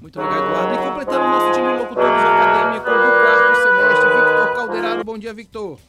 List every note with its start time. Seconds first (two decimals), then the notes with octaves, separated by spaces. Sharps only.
0.16 D#2 C#3 F#3
1.06 G#2 F3 G#3
1.95 E2 B2 F#3 A#3
2.85 A#2 G3 A#3 B4
3.76 D#2 D#3 G#3
4.66 G#2 F3 A#3